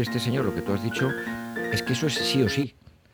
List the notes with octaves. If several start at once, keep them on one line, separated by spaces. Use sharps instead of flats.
A#2 A#6
F3 A#3
A#2
F#6
F3 A#3 G6
G#6
A6
A#2 A#6
F3 A#3 A6
A#6
A6
A#2 G#6
F3 A#3 A6
C#3 A6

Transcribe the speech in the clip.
este señor, lo que tú has dicho, es que eso es sí o sí.